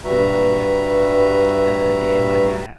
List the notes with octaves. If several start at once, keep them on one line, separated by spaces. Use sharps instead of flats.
G2 G3 F#4 B4 E5 A#5